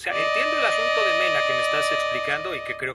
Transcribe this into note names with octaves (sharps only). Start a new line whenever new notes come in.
D5 D#5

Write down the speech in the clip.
sea, entiendo el asunto de Mena que me estás explicando y que creo